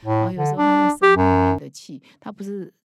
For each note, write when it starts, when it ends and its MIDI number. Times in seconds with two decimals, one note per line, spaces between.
0.05 0.25 45
0.37 0.52 50
0.58 0.90 62
1.03 1.14 67
1.17 1.53 42